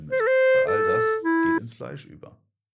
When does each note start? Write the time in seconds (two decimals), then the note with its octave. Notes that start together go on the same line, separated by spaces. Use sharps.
0.12 C5
0.20 A4
0.27 C5
0.68 A4
1.23 E4